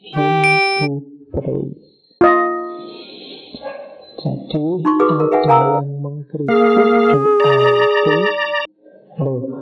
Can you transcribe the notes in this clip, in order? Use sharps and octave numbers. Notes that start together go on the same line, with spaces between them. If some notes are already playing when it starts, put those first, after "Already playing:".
G4
D7
F4 D#5
D#4 C6 C#6
F#4 G#4 B4 D6 D#6
A#4
G#4 B4 E5 F#5 G#5
A#4 F5 G#5 A#5 D#6 E6
C5
A#3 G#4 F5
D5 A#5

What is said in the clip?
him who prays. Jadi ada yang mengkritik doa itu. Loh,